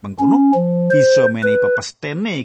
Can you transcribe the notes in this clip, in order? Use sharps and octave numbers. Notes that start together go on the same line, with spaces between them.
C#4
F3
C5
B4